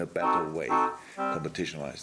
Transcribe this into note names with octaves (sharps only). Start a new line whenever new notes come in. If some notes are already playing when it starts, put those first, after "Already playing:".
C4 D#4 F#4 A4
C4 D#4 F#4 A4
G3 C4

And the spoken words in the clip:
a better way, competition wise,